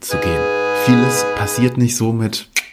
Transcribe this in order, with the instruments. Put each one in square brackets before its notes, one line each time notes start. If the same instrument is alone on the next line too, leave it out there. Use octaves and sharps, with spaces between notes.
[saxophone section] G#2 G#4 B4